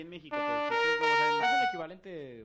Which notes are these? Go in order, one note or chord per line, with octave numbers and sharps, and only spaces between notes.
D4
A#4
A#4
F#5